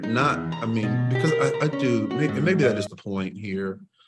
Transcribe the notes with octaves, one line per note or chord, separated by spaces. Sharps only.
D#4
E2
A#5
B2
G4
A#4
A#5
C#4
F#4
G#2
D#5